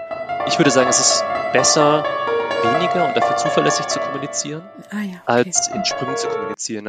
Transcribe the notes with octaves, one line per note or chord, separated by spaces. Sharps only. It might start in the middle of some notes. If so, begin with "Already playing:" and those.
Already playing: E5
E5
F5
D5
E5
C#5
E5
D5
E5
F5
E5
D5
D5
C#5
A#4
A#4
C#5
F5
E5
F5
D5
C#5
D5
E5
F5
E5
C#5
A#4
A4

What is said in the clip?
ich würde sagen, es ist besser, weniger und dafür zuverlässig zu kommunizieren, ah, ja, okay. als in Sprüngen zu kommunizieren.